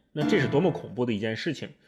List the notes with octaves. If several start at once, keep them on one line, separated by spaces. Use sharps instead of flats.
E2 E3 A3 D4 F5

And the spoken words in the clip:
那这是多么恐怖的一件事情！